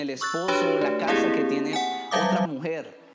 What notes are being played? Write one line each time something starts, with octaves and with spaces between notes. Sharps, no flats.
C#6 E6 F#6 A6
D4 F#4 G4 B4 C#5
A3
A#3 C4 E4 G4 G#4
F#5 G#5
F#3 G3 E5 F5 D6 D#6